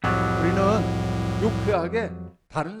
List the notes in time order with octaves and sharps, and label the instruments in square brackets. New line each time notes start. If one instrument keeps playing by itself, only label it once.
[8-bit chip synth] C2 A2 [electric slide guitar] F2 F#3 G3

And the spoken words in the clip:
우리는 유쾌하게 다른